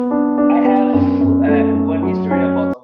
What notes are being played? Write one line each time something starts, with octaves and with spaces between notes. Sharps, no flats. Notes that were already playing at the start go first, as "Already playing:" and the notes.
Already playing: B3
D4
D4
B3
F#2
F#2
A3
A3
F#3
C#4